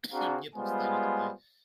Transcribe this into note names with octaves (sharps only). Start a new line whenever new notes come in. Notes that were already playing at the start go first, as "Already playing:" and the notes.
C4 D4 F#4 G#4 F5 A#5
G3 G#3 B3 F4 C5 G#5